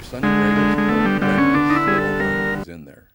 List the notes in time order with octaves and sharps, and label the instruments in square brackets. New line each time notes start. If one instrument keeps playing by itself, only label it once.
[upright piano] D3 [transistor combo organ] G#3
[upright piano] D3
[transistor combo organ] G#3
[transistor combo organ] A3 [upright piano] B3
[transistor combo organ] G3
[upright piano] D3 [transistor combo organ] G3
[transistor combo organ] C#4
[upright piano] D3 [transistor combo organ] D4
[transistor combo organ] D#4
E4
[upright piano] G3 [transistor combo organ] G#4
[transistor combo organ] A4
[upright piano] G3 [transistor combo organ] A#4